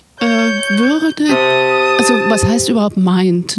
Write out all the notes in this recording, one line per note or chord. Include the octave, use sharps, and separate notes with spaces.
C#5 G6
G4 C5 A5 D#6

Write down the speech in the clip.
äh, würde also was heißt überhaupt Mind?